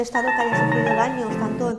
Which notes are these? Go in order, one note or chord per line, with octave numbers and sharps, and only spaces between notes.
A#5
A5
A#5
C3 D#3 F#3 A3 A5
A#5
G#5
A5
D2 C3 F3 A3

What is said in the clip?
Estado que haya sufrido daños tanto en